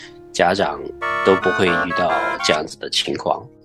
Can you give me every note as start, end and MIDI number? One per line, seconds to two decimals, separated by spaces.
1.02 1.38 70
1.02 1.38 74
1.02 1.38 76
1.02 1.38 85
1.42 1.59 57
1.42 1.59 78
1.42 1.59 87
1.66 1.83 57
1.66 1.83 58
1.66 1.83 60
1.66 1.83 62
1.90 2.02 73
1.90 2.02 76
2.09 2.35 64
2.09 2.35 65
2.09 2.35 70
2.09 2.35 72
2.39 2.55 77
2.39 2.55 79
2.39 2.55 84
2.39 2.55 85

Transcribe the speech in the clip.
家长都不会遇到这样子的情况。